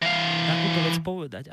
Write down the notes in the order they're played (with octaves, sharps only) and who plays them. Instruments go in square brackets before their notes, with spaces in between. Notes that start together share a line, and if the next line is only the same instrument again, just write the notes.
[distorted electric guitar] E3 F5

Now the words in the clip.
takúto vec povedať.